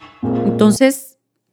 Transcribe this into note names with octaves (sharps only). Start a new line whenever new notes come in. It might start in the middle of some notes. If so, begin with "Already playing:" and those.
A#2 G#3 C4